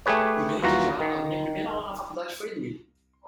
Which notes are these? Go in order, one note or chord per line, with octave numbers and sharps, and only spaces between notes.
A3 G4 G#4 B4 C#5
D#2 E3 F4 F#4 A#5
D#3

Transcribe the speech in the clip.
Primeiro dia de aula, a minha primeira aula na faculdade foi dele.